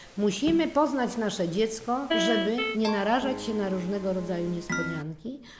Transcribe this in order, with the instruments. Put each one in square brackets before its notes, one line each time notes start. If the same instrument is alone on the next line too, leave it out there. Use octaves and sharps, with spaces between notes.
[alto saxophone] E4
A4
[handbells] D#5 A5 [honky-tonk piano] C6 C#6
[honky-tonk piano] G#2 G#3
[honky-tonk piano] F2 [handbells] F6 B6